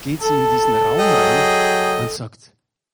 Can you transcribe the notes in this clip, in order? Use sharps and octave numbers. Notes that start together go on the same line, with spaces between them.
A4 A5
F#3 G#4 D#5 G5